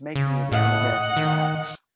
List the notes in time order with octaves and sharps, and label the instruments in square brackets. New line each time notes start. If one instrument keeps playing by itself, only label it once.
[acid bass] C#3
[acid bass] A2 [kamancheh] D#5 F#5
[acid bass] D#3